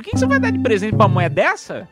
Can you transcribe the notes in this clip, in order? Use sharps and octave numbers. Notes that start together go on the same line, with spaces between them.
G2 C4
A2 C#3